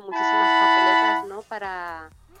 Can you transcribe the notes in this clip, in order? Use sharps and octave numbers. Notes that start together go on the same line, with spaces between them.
E4 F#5 A5 B5